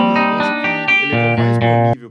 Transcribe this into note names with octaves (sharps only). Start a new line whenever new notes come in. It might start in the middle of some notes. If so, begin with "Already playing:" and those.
Already playing: G3 A#3 C4
D#4
D4
G4
G4
A#2
A#2
A#2